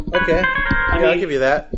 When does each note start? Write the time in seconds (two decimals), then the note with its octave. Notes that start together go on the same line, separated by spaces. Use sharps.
0.15 B4 C#5
0.44 C5
0.55 C#5
0.66 A#4 C5